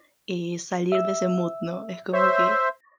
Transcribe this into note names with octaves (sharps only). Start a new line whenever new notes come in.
E5 E6
C5 C#5 E5